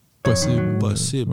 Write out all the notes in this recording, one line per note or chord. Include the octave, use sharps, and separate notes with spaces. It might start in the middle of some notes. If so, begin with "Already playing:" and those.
F2 C#5
D#3
F#3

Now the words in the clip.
possible. ou, euh, possible.